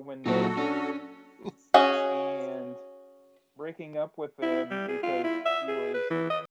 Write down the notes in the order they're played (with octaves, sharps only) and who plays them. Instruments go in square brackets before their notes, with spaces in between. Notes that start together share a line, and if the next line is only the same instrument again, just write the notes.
[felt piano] A#2 F#3 [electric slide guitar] D#4 E4 [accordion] F#4 A4
[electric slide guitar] C#4 [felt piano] D4
[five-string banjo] C#4 F#4 G#4
[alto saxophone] E4
G3
G#4
F4
E4
E5
G#4
B4
E3
D#5